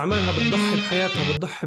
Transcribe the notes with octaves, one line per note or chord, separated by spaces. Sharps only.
F#2
A#3
G#3
D#5
G4
F#2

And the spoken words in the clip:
عمالها بتضحي بحياتها بتضحي